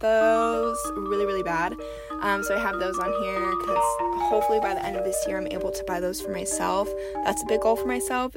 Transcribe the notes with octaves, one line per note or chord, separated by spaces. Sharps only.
D#4 D#6
D6
D#6
A#4 D5
D6
D#4 D#6
D6
A#4 D5
D6
D#4
A#4 D5
D#4 D#6
F6
A#4 D5
F6
F4 D#6
D6
A#4 D5
D#6
F4 D#6
D6
D#6
A#4 D5 D6
A#5
C6
F4 A#5
G#5
A#4 D5
G#5
F4 G5
F5
A#4 D5
D5
D#5
D#4 D5
G4 D5
D#4
G4 D5
D#4 D#5
G4 D5
D#4 G#5
G4 D5
G4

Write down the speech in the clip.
those. Really, really bad. Um, so I have those on here because hopefully by the end of this year I'm able to buy those for myself. That's a big goal for myself